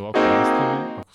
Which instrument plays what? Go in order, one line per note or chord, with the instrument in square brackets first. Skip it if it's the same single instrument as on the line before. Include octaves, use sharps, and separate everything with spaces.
[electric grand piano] A#3 C4 D#4 F#4 G#4